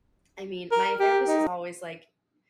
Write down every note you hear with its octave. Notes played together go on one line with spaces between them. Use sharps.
A#4
G4
D#4